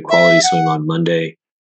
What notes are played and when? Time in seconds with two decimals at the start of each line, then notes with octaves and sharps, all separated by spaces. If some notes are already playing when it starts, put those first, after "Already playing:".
0.10 E5
0.44 F#5